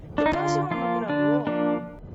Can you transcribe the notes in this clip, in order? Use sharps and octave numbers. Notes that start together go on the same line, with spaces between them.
D4
D#4
D3 F4
F3 A#3 F4
D3 D4
F3 A#3 D4